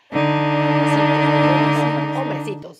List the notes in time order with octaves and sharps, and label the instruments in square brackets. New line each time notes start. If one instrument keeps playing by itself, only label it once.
[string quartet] D3 D4 D#4